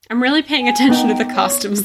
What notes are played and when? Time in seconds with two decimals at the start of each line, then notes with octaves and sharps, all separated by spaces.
0.61 G#5
0.89 B3 D#4 G5
1.35 C#5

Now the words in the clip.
I'm really paying attention to the costumes